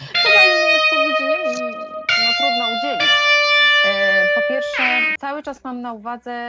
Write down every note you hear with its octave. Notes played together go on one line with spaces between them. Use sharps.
F5
D#5
F5
D5
D#4